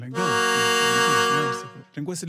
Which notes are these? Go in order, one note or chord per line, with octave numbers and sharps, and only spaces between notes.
F#3 A#3